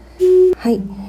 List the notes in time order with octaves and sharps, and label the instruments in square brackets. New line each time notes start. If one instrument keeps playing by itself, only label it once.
[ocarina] F#4